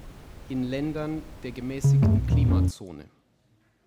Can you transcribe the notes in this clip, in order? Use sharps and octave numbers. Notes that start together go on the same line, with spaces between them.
C#3
E2 G2 A3
B1
D1 D#2 A#2
A#1 F2 C#4